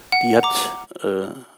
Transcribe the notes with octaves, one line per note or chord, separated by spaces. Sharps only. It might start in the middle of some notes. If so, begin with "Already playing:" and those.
F#5
A#5 D6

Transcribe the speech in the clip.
die hat äh,